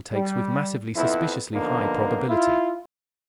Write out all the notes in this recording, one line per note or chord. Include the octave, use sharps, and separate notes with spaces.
G3
F2 F3 B3 E4
D3 F3 A#3 B3 D#4
E4 F4